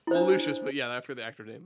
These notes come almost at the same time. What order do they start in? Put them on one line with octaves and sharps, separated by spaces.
E4 C5 D4